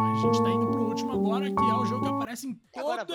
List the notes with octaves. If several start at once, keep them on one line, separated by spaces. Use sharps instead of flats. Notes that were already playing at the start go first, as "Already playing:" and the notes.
Already playing: A2 A5 C#6
A#3
C#4
G3
A2 A5 C#6
C#4